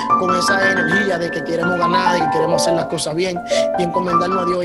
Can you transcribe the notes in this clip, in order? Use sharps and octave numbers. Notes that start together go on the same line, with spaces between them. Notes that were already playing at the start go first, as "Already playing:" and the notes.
Already playing: A5 B5 C6
D6
E6
G6
A6
G6
A6
F6
C6
B5
A5
G5
C5
D5
E5
F5
F5
D5
E5
G5
B5
E6
D6
E6